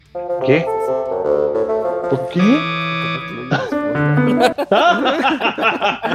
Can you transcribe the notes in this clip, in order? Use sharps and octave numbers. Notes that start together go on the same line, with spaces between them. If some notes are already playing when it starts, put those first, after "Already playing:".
F3
F3
C3
A4
C3
F#2
D2
A2
A3
F3
F3
E3 C#5 D6 D#6
D4
D3
B3
E4